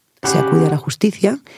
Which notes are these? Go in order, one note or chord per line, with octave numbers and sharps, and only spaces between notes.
C#3 G4 G#4 F#5 B5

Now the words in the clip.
se acude a la justicia,